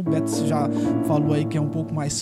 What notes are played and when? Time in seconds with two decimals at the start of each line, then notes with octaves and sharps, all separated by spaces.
0.06 A2 C#4 E4
0.32 A#3 D4
0.46 A2
0.59 A#3 D4
0.76 D4
0.84 A#1 C#4 E4
1.23 A2